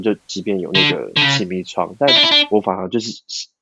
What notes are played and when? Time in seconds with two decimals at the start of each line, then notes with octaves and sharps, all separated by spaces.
0.75 D3
1.16 D3
1.21 C#3
2.08 E4
2.16 D4
2.23 E4
2.31 D4